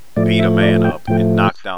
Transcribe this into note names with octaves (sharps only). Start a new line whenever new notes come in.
A2 F3 A3 D5
E5
D5
G5
A2 F3 A3 G5